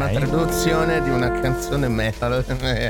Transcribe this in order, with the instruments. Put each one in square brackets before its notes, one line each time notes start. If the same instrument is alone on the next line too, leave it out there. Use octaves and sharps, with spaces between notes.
[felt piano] F1 A2 [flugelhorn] F4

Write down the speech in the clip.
una traduzione di una canzone metal.